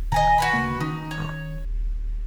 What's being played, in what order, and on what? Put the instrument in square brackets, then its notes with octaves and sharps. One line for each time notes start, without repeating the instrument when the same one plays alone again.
[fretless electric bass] A#2 D#3 [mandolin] D#5 G#5 A#5
[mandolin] F#4 B4 B5
[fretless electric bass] D2 C#3 A#3
[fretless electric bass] D#3 C#4 [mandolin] D#4
[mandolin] C#5